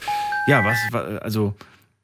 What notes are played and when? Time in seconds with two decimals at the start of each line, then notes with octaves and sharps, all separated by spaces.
0.08 G#5
0.32 G6
0.50 B6
0.69 A6